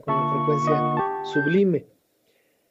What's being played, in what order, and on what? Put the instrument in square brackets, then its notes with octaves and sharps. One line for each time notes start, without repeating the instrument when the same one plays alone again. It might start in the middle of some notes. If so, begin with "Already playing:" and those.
[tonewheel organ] D3 A#3 F4 [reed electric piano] E5 A5 [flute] C#6
[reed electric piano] D#5 F#5
G4 A5
[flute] G6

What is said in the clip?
con la frecuencia sublime.